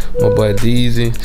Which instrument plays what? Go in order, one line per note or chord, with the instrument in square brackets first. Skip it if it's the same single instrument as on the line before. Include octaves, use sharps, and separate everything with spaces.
[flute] B4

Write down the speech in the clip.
my boy Deezy.